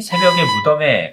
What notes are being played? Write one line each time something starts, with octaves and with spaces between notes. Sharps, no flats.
B5